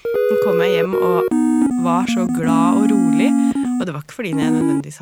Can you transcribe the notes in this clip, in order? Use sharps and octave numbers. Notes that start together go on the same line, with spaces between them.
A#4
G#4 B4
F#4 A#4
B3 D#4
C#4
B3
A#3
B3
B3
A#3 C#4
C#4
B3
C#4
B3 D#4
C#4 E4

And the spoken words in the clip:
kom jeg hjem og var så glad og rolig. Og det var ikke fordi jeg nødvendigvis